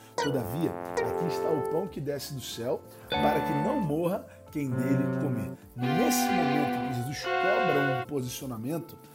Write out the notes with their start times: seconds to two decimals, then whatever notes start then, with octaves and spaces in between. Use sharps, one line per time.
0.18 F2 A#4 B4 F#6
0.97 G4 A4 A#4
3.12 D2 B4 C#5 F#5 A5
4.70 C3 F#3
5.82 B3 F4 G4 F#5
7.24 F#4 C5 F5 F#5 F#6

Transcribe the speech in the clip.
Todavia, aqui está o pão que desce do céu, para que não morra quem dele comer. Nesse momento em que Jesus cobra um posicionamento,